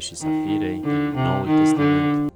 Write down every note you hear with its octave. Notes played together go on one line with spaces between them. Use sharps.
D#3
D3
C3
D#3
D3